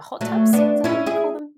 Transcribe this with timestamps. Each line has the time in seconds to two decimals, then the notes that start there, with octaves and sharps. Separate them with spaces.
0.21 F#3 A3
0.53 B3 D4
0.84 C#4 E4
1.06 E4 G#4